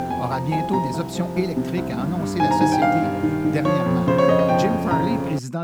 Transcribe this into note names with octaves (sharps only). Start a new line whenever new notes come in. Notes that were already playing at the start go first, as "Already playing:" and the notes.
Already playing: F2 C3 F3 G5
F2 G#5
F3 A#5
C2 G#5
C3 A#5
C2
F3
C2
C3
C2
G2
G2
D#3 G#5
A#5
D#3 G#5
G5
G2 F5
G2
D#3
D#3
F3 C#5
F2
C#3 C5
C#5
F2 D#5
D#5
F3 G5
F2
C#3 A#5
F2